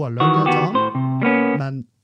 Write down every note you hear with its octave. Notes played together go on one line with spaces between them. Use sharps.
D#3 E3 F#4
D#3 B3 F#4 G4
A2 C5
C3
G3 A#3 B3 C#4